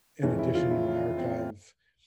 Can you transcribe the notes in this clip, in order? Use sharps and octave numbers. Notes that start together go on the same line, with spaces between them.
F2 C#3 E3 G#3 C#4
E4
F4
E4
C4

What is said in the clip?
an addition to my archive?